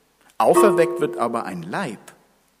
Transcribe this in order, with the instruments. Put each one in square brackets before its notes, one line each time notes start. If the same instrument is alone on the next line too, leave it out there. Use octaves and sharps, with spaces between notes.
[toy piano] F4 A4 E5 A#5 C#6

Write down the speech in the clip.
auferweckt wird aber ein Leib,